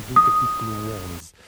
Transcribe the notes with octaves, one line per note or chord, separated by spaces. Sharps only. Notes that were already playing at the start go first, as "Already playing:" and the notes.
D#6